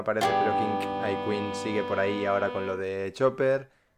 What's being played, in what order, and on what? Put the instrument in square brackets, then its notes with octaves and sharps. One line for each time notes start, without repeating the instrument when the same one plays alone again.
[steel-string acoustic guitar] G2 D#3 [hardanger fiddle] B3 [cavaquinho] F4 G4 G#4